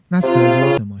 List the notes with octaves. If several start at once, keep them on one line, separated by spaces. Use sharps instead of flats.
C3 F4
C#3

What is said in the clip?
那蛇就是什么？